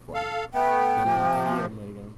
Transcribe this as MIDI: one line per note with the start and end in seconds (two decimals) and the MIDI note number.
0.14 0.45 69
0.14 0.45 77
0.54 1.03 57
0.54 1.03 59
0.54 1.49 79
1.04 1.66 48
1.04 1.66 53